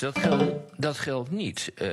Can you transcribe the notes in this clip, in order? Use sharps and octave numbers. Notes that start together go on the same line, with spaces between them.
D4
E3
C#3
D3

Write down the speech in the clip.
Dat geldt, dat geldt niet